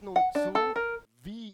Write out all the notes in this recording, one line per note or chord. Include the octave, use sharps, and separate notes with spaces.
F#5
D4
A4
A#4